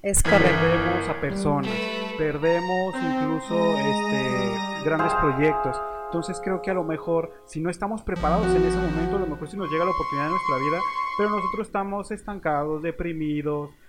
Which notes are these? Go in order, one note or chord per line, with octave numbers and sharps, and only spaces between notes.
G1 E3 A#4 G#6 B6
G3
A3 B4
A#5
C4
G#3 A#5 D#6 A#6
G3
G#4 C5 E5 F5
G#1 F3
F#4
C6 C#6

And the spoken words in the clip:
Es correcto. Perdemos a personas, perdemos incluso este grandes proyectos. Entonces creo que a lo mejor, si no estamos preparados en ese momento, a lo mejor sí nos llega la oportunidad de nuestra vida, pero nosotros estamos estancados, deprimidos,